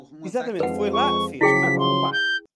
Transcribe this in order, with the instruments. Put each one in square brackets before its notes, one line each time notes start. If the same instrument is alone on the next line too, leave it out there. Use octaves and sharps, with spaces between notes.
[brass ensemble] F2 F3 G#3 [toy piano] B4 F#5
[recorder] C#6
[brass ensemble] C#3 F3 F#3 [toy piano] E4 G#4 G5 [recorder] B6
[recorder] C6
G6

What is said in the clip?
um Exatamente, ataque, um- foi lá, fez. Agora, opá,